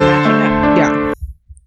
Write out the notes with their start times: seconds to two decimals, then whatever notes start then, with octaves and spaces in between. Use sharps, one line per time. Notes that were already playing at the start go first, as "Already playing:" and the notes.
Already playing: D3 A4 C5
0.25 A3
0.63 D4